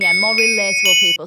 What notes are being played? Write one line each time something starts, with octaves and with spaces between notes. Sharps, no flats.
C#7
D#7
F#7